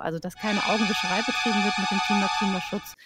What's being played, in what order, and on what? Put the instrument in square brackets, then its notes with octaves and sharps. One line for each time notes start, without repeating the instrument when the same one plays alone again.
[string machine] F#5 G#5 A5 D6 D#6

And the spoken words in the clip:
Also, dass keine Augenwischerei betrieben wird mit dem Thema Klimaschutz.